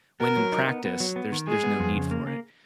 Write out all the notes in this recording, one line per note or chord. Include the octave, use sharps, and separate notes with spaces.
B3 A#4
F#3
D#4
B3
B3
F#3
B3
D#3
G#3 G#4
B3
F2
C#3
A#3
A#3